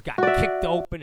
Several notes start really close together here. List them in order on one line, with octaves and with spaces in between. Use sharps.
F#4 D5 E5